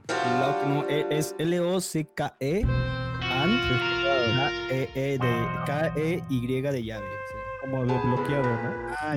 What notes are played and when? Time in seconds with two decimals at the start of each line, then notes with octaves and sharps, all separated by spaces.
0.09 F3 G3 D4 F4 F#4
2.63 E2 B2 C4 C5
3.23 F4 F#4
3.82 A#4
5.20 B1 E2 F#4 C5 D#5
6.93 C5
7.88 B3 G#4 A5
8.16 A2 C#3 C4 B4
8.44 A#2